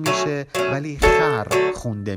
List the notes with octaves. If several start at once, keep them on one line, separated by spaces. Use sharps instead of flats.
F#3 A3 C#4
F#3 A3 C#4
D3 F#3 A3 A4
D3 F#3 A3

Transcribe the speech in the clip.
میشه ولی خر خونده